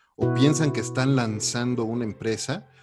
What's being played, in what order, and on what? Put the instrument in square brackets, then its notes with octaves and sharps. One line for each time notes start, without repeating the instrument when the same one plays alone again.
[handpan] B2 E4 F#4 B4